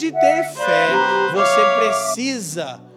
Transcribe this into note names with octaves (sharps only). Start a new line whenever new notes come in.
E5 F#5
B4 C5 D5 F5
G4 A#5
C#5 E5 F5 D6